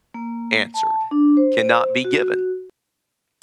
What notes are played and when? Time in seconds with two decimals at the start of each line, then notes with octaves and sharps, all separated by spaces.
0.14 A#3
0.74 A5
1.11 D4
1.37 C5
2.05 F#4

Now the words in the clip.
answered, cannot be given.